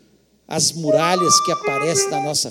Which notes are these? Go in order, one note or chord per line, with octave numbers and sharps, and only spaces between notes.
D#5
D#6
D6
G#4
G4
G5